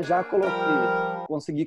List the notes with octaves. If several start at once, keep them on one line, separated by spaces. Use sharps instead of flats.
A#3 D4 G#4
F3 G3 A#4 G5 B5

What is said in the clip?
já colocar, conseguir